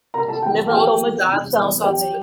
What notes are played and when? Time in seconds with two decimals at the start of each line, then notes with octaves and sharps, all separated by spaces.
0.14 C3 A#4 A#5
0.28 A4 A5
0.42 E2 G4 G5
0.56 A4 A5
0.70 F3 G4 G5
0.98 E2
1.27 C3
1.54 E2
1.82 F3 G4 G5